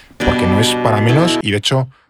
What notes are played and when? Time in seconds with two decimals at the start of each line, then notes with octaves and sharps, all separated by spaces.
0.20 B2 G3 D4
1.09 B2 B3 E4 A4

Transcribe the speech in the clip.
Porque no es para menos, y de hecho,